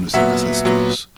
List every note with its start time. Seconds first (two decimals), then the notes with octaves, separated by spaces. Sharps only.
0.13 A#2 F#3 B3 E5 F#5
0.65 A#2 F#3 B3